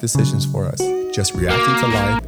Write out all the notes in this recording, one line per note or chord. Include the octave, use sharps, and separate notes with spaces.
C#3 F#3
F#4
A#3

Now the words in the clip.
decisions for us, just reacting to life